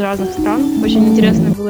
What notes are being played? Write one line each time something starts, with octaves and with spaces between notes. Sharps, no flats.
F#4
D#4
C#4
A3
A3
F#3
E3
F#3